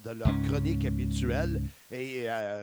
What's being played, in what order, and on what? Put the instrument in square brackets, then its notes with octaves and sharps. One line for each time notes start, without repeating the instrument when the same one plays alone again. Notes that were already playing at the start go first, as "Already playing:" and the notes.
[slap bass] C#2 G#2 C#4